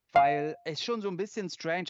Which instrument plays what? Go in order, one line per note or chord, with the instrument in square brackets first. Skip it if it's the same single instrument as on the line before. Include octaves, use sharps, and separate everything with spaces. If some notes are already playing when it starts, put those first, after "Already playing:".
[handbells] F5